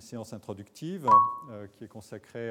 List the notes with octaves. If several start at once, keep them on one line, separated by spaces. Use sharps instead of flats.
B5 C#6